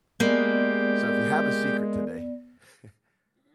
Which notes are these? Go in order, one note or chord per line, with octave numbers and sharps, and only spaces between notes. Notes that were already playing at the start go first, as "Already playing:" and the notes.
G#3 A#3 B3 G4 D5